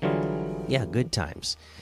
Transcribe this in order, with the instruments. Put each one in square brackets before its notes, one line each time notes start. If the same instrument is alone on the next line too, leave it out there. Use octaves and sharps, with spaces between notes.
[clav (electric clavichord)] D3 E3 F#3 G3 F4 G#4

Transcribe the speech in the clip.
yeah, good times.